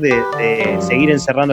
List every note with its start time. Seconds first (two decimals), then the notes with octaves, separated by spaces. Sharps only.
0.11 G4 B4
0.33 D3 D5
0.60 F#2 F3 G3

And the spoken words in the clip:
de, seguir encerrando